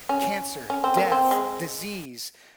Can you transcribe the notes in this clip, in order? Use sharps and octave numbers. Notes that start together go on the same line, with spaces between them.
C#4
C#4
C4
A#3
C4
G#3